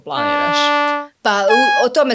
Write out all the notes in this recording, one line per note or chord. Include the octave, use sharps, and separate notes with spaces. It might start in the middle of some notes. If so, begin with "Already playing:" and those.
D4
G#5